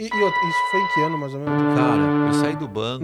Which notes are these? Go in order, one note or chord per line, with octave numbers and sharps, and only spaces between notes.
B5
D3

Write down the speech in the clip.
e, e outra, isso foi em que ano, mais ou menos? Cara, eu saí do banco.